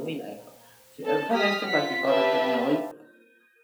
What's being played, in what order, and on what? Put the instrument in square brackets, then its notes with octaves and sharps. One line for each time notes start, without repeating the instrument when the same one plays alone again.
[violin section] A4 A5
G4 D#6 F6 B6
F4 F#5 B6
G4 B4 E5 F5 A5